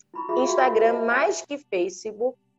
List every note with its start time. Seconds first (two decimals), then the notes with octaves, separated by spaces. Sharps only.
0.14 E4 B5 C#6
0.29 F4 G4 G#4 E5 B5
0.44 F#4 G4 D5 F5 G5
0.63 A#4 F5 B5
0.81 C5 D#5 E5 A5
1.11 C#5 G#5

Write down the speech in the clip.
Instagram mais que Facebook,